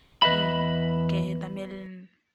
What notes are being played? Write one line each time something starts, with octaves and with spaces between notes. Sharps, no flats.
E2 B4 D#5 E5 B5